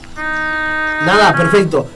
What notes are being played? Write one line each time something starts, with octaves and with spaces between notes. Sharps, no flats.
D#4
D#4
C#4